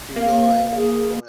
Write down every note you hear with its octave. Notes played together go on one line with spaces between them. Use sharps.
A#3 F5
G#4